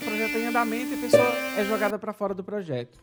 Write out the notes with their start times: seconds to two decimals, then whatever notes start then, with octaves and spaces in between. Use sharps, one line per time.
0.02 D4
1.13 C4 D5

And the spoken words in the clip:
projeto é em andamento e a pessoa é jogada para fora do projeto.